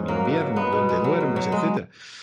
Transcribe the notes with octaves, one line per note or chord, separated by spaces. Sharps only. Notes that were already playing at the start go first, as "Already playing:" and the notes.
Already playing: G#2 C#4
F#3 A#3
B2
F#3
G#3 B3
B2
G#3
F#3
B2
F#3
G#3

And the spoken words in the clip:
en invierno, dónde duermes, etcétera.